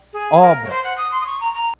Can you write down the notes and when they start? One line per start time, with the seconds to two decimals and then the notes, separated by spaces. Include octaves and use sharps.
0.13 G#4
0.42 A#4
0.65 C#5
0.70 C5
0.84 F#5
0.98 D#6
1.12 C6
1.21 D#6
1.26 C#6
1.41 A#5
1.55 A#5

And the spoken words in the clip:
obra.